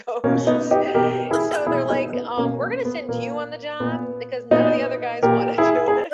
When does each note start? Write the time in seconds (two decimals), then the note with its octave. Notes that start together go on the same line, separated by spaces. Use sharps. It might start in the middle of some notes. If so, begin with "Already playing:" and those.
0.24 B2 A#3 C#4
0.47 B3 D#4
0.71 D#4 G4
0.95 B2 G4 A#4
1.31 E4 G#4
1.66 B2 E4 G#4
1.90 B3 D#4
2.13 B3
2.37 B2 A#3 C#4
2.61 A#3
2.85 B3
3.08 A#2 A#3
3.80 A#2 B3
4.51 A#2 B3 D#4
5.23 A#2 G4 A#4
5.58 E4 G#4
5.88 G#4